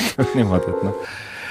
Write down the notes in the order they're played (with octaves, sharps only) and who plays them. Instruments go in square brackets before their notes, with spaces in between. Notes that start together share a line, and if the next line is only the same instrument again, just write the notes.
[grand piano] F#4 G#4
A#4 C5
A4 B4